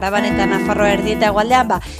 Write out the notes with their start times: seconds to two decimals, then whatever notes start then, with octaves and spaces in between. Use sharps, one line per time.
0.15 A3 B3
0.31 E3
0.40 F3
0.49 G3
0.82 F3 B3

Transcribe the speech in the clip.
araban eta Nafarro erdi eta egualdean, ba,